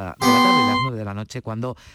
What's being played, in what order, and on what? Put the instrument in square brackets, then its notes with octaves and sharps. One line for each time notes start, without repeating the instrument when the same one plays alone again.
[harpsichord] B3 G4 [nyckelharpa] C6